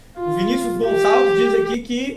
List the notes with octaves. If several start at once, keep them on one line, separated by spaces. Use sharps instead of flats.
F4
G4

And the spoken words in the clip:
O Vinícius Gonçalves diz aqui que.